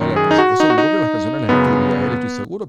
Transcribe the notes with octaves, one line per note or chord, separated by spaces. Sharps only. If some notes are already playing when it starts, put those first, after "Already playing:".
Already playing: F#2 D#3
G#4
D#4
F#4
D#4
F#4
D#4
F#2 C#3 B3